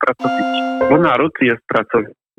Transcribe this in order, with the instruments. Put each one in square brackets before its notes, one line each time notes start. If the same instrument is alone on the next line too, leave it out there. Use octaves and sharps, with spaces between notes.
[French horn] C4 [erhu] F5
[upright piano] C5